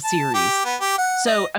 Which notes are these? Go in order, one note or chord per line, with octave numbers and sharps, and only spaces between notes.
A5
G4
B3
G4
F#5
D#5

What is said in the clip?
series. So, I